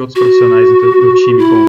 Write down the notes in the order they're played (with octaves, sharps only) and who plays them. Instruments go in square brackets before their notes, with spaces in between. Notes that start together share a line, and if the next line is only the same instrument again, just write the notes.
[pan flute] F#4
E4